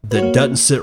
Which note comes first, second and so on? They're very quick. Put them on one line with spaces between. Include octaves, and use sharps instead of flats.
B4 F#4 C#5 A#3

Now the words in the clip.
that doesn't sit